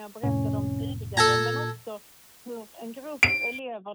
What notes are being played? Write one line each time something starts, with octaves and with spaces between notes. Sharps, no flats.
F1 A2 C3 C#4
A#2 A4 A5 A#5 G#6
D7